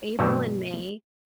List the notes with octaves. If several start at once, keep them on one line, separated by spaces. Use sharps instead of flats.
G2 B2 E3 F#3 G3 A3